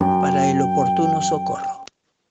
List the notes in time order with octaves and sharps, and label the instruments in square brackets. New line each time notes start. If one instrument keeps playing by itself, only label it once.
[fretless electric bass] F#2 [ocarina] G5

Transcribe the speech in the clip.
para el oportuno socorro.